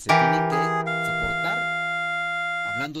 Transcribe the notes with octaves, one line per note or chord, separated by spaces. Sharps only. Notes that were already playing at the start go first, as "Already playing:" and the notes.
E3 G4 A#4
G#4
F5